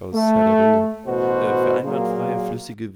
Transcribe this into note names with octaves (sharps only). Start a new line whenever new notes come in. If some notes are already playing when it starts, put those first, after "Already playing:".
A3
A1 B2 F#4 C5
A#2 F#3 A#3 F4 G#4